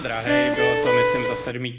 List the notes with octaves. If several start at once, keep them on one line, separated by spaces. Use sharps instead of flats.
D4
A4
B4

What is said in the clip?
drahý, bylo to, myslím, za sedmý